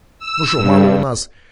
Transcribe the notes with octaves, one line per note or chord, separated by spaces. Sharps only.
E6
G2